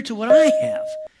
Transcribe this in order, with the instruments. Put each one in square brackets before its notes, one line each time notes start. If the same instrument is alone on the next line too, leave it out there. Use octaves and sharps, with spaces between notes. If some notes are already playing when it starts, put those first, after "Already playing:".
[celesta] D#5